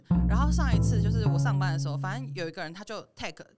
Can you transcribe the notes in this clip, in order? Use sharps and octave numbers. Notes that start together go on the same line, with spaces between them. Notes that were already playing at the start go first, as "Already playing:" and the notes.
B1 F3
C2 A2 E3
C#3